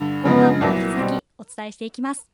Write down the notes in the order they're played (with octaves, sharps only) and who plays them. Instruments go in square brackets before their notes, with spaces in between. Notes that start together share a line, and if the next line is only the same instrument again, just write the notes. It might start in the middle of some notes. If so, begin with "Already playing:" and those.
Already playing: [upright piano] G2 D3
[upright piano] F#2 C#3 F3 G#3 [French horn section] B3
[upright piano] C2 A#2 F#3 B3 E4
B2 G3 C4